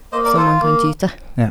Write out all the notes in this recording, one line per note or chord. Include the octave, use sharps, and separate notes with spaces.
A#3 C5 D#5
A#4 D5
F4 A4 C5
A#3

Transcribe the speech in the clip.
som man kan ty til Ja.